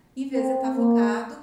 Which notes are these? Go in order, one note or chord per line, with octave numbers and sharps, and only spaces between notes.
C4
A#3